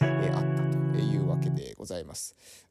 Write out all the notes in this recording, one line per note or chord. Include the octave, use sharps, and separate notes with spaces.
C#3 E3 E4 F#4 C#5